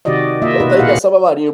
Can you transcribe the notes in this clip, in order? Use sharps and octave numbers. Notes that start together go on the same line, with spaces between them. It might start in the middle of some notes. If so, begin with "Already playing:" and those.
C3 D#3 F#4 G4 D5 D#5
A#3 F4 D#5 E5
B2 D#4 F#4 B4 D#5
A#2 E4 G4 G#4 F5 F#5